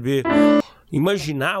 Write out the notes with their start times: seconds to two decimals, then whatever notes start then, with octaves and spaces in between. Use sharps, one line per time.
0.25 E4
0.29 A2 D4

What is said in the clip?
ver, imaginar